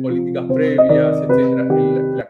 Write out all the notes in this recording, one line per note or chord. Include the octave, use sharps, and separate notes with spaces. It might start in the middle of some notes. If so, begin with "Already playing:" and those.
Already playing: C3
F3
C3 C5
D#5
D#3 D5
C3 B4
D#3 G4